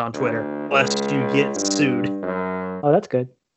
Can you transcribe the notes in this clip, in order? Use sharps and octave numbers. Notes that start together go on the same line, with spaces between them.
D2
C#2
G2
F#2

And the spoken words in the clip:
on Twitter lest you get sued. Oh, that's good.